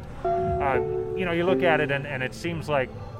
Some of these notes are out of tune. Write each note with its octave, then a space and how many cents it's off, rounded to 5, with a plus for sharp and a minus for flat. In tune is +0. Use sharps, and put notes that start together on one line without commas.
F#4 +0 F5 -30
F#4 +0 A4 +0
C4 +5 G4 +0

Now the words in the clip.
Uh, you know, you look at it, and, and it seems like